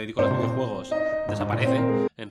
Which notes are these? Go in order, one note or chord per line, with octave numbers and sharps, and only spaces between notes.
G#2 C4 C5
C3
A#2
D#4 D#5
G#2
G#2
A#2
C4 C5
A#3 A#4
G#3 G#4